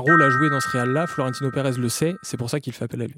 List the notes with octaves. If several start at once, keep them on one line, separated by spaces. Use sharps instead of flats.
D#6 E6 G6 A#6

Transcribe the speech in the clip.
rôle à jouer dans ce Real-là. Florentino Pérez le sait, c'est pour ça qu'il fait appel à lui.